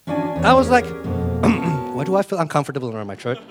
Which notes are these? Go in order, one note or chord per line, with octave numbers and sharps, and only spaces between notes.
C#4 D4 F#4 D5 F5 G#5
E2 C#5
C#4 G4 G#4 A#4
F2 B2 A#3
B3 C#4 F#4 A#4 A5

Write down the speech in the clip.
I was like, why do I feel uncomfortable around my throat?